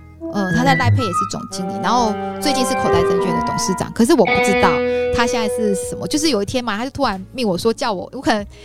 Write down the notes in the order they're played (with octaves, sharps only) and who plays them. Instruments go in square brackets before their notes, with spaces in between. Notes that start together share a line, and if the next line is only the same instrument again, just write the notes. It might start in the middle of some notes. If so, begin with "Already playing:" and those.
[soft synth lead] E4
G#6
E3
B6
G#2
E6
D#6
[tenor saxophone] G3
[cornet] G#4
[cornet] C5 [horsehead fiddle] G5
[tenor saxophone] B3 [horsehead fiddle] G4 D#5
[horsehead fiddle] A#3 A#4 [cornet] B5
[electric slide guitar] B4 F#5